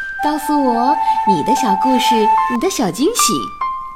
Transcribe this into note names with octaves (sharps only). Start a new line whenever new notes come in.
G5
A5
A5
A5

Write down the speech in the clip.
告诉我你的小故事，你的小惊喜。